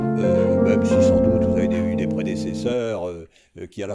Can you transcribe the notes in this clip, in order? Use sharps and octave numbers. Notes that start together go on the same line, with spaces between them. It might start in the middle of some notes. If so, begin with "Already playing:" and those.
Already playing: C#3 A3 F4 F5
F#2 C5
A#4
C4 C5
A3 A#3 A#4
F#2 C4 C5
A3
A3
D#3